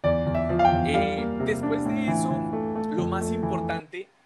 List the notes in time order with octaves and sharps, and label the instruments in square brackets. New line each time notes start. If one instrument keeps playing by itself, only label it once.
[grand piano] E2 D5
E2
E5
F3
F5
G5
E2
G3 F5
A#3
C3
D4
A2
E3
E3
A3
A3
F2
A3
E3